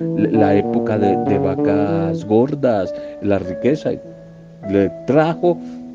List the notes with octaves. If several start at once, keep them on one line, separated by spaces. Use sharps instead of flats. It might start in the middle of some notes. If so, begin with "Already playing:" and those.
Already playing: E3
D3
A#2
A#2
C#3
D3
E3